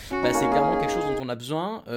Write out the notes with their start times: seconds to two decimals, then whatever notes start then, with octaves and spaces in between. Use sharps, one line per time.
0.11 C#4 F#4
0.23 D#4
0.34 A#3 C#4
0.51 A#3 C#4 G#4